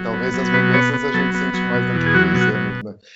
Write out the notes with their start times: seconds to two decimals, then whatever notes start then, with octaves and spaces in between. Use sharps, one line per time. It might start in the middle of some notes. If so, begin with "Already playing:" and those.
Already playing: F#3
0.13 B3
0.33 F#3
0.53 B2 B4
0.74 B3 C#5
0.94 B3
1.14 F#3 A4
1.35 B3
1.54 F#3
1.74 B2
1.94 E2
2.06 G#4
2.14 F#3 F#4
2.35 B2
2.41 F#4
2.54 F#3